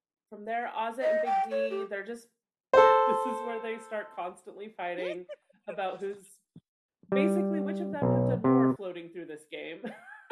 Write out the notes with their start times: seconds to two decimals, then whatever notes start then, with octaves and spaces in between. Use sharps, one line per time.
1.02 D#5
1.26 G5
1.51 C#5
1.70 G4
2.73 A4 C5
7.12 G3
8.02 B1
8.44 C3